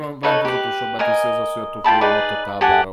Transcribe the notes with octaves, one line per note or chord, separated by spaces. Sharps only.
D#4 A4 B4 C#5
G4 B4
A#4 D#5 G#5
F4 G5 A5 B5
D#4 G#4 B4 D5
G4 A4 F#5 G#5